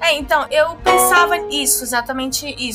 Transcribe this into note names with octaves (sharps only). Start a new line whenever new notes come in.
F#3 B3 F#4 C#6
G#4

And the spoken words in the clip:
É, então, eu pensava isso, exatamente isso.